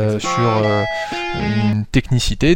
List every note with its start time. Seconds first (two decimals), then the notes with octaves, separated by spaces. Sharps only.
0.25 F4 C5 G5 C#6 E6
0.64 E5 G#5
1.12 F4
1.40 G#3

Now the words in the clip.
sur une technicité.